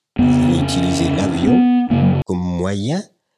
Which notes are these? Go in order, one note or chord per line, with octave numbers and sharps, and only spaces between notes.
F2 C#3 B3
C#4
C#4
B3
F#2 C#3 A#3
F#3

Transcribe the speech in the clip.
ils avaient utilisé l'avion comme moyen